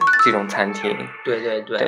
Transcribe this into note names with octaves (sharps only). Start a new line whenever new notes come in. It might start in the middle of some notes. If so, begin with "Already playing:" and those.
C#6
F#6
A6
E6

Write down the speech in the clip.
这种餐厅，对对对，对？